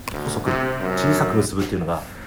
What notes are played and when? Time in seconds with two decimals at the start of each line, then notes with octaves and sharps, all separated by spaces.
0.13 D2
0.44 C3
0.80 F#2